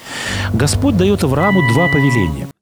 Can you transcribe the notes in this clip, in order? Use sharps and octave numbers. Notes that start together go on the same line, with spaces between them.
G1 D#2
C#3 B5